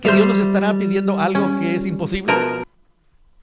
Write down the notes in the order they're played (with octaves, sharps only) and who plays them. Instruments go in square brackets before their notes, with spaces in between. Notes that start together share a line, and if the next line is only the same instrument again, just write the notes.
[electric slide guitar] G3 [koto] C5 E5 F5
[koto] C#4
B2 F3 A#4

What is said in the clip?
que Dios nos estará pidiendo algo que es imposible?